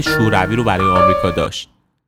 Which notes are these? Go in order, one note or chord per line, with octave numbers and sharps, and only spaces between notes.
D#3 F6 A6
D6
C#5 D5 D6